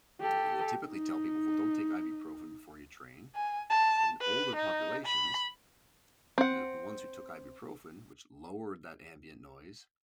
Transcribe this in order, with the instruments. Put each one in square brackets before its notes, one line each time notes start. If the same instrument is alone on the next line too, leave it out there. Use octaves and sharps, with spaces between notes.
[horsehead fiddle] G4 A4
D#4
[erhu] G#5
A5
B4
D#4
B5
[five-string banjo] C4 F#5